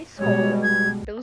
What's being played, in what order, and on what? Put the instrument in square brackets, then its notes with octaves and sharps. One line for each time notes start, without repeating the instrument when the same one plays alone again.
[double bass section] B2 G3 G#3 [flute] C#5
[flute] G#6